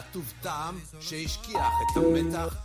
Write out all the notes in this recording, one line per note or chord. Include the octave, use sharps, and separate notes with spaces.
A#5
E3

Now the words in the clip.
טוב טעם, שהשכיח את המתח